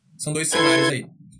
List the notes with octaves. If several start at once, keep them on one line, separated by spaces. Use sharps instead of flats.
E4 A4 B4 C6 G#6